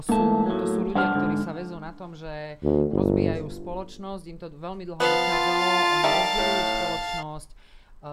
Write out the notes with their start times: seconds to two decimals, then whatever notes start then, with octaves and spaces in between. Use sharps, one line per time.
0.09 G#2 A3 A#3 A5
0.46 A2 F#3
0.95 G2 D4 C5 F#5 F6
1.15 G#2 D3
2.63 D2
2.92 G1
5.00 F3 B3 F5 A5
5.31 F4
6.03 D#3 G3 E5
6.38 A2